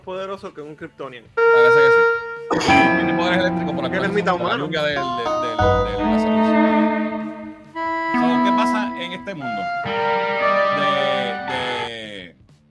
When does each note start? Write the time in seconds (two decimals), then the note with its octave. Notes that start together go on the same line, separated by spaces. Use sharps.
1.38 A#4
2.68 F#2 B2 F3 C4 E4 G5 D7
4.97 F4
5.26 D#4 F#5
5.59 G#1 F#2 D#4 B4 F#5
5.99 A3 D#4
7.75 E4 B5
8.14 B3
9.42 F5
9.86 G3 A#4
10.39 D5 D#5
10.93 F#5
11.48 G#4 A5